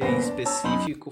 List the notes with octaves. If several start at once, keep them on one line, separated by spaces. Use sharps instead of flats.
G1 A#2 B3 B4 C5 A#6
D4
C#5 A5 E6
F#2 D#4 B5 C6 G6 F#7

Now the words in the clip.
em específico